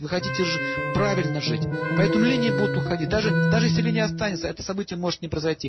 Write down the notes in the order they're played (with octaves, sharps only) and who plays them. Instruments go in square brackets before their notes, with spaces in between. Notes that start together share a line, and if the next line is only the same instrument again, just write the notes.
[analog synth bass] C3 [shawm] C5
[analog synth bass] C#3
D3
C#3
D3
D#3
D3
[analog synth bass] D#3 [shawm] B4
[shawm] C5
[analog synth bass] E3
[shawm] B4
[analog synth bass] E3
D3
C#3
F3
F3
[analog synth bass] E3 [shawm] B4